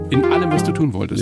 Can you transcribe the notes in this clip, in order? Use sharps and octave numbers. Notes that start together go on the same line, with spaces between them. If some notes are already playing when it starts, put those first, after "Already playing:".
Already playing: F2 D#3 G#4
G4
F4
G4
F4
G#2 F3 G4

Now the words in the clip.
In allem, was du tun wolltest.